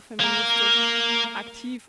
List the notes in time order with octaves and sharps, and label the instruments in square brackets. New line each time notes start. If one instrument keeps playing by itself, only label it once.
[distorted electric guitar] A#3 A#4